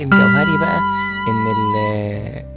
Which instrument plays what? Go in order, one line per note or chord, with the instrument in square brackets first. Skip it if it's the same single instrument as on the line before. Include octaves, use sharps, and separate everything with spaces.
[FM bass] G3 [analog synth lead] B5 [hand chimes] F6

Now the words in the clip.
الجوهري بقى إن ال-